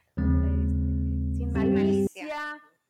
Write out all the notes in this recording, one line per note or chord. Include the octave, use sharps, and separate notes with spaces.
D#2 C#3 F3 G#3 C4
G2 G3 C4 G4